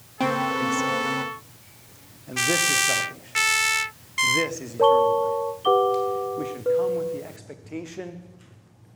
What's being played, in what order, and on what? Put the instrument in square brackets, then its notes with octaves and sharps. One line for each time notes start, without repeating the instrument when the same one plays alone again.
[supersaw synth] C#3 A#3 B4 [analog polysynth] C4 [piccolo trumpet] A4 [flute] C#6
[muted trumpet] G4
A4
C6
[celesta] A#4 C#5 A5 C#6 G7
G4 B4 F#5 D6 G7
B4